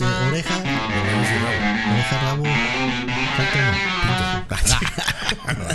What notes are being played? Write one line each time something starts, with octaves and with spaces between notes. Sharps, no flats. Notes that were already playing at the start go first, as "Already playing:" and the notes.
Already playing: F#3
E3
C#3
A2
G#2
A2
G#2
A2
A#2
A2
G#2
A2
G#2
A2
A2
A#2
B2
C3
B2
B2
C3
D3
C#3
G3
G#3
G3
G3
F#3
F3
F#3